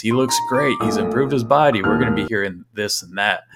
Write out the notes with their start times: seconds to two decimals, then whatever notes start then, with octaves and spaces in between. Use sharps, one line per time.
0.11 C6
0.28 A#5
0.54 D6
0.80 A#1 A#2 A3 D#6
1.72 D#6
1.84 D#2 D#3 A#3 F6
2.02 F6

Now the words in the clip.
He looks great. He's improved his body. We're going to be hearing this and that.